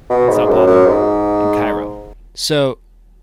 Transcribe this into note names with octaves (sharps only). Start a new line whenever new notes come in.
B2
G#2
F#2
F#2
G#2